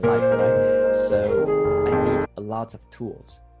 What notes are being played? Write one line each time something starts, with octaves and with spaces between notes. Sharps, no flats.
A#2 A#4
C5
G#3 D#4 A#4
C5
A#2
G#3 D#4 A#4
F1 C5
A#4
F2 D#3
G#4
F1
F2 D#3